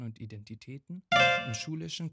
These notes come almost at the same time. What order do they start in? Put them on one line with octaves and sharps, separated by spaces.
F5 D5 C5